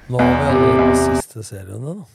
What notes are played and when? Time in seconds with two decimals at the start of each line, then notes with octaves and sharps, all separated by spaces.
0.19 E2
0.50 C3
0.79 E2